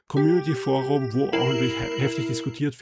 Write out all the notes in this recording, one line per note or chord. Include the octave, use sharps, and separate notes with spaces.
G4
E4 A#4 C7 E7 F#7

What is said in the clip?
Community Forum, wo auch natürlich heftig diskutiert